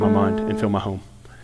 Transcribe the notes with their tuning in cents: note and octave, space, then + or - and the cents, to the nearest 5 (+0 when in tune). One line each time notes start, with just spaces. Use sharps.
A3 -25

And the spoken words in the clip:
my mind and fill my home.